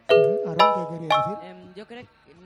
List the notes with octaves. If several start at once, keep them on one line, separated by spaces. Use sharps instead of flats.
G#4 B4 E5
B4 D#5 G#5 B5 E6
D#5 G#5 C#6 E6